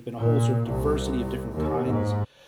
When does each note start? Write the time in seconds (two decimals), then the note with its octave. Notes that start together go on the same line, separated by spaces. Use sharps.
0.17 A#2
0.65 C2
1.53 D#2
1.86 G#2